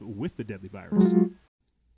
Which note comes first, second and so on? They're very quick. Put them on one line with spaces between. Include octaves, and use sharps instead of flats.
G#3 F#3 F#4 F4